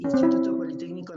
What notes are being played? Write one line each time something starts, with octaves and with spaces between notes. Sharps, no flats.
C#4
C4
E4